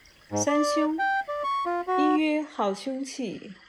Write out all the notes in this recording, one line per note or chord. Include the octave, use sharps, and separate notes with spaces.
G#2
D5
G5
D5
C#6
F4
F#4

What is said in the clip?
三凶：一曰好凶器，